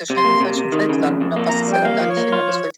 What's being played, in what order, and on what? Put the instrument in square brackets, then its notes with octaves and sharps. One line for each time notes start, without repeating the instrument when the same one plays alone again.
[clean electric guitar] C3
[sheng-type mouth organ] C6
[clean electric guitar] A#3
C3
C3
D#3
C#3
F2
F2
A#3
[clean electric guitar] F2 [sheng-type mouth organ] A#5
[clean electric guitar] G3 [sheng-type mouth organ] G5
[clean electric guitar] A#3 [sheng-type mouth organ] F5
[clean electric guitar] F3
[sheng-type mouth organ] C#5
[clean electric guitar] A#3
F4
F3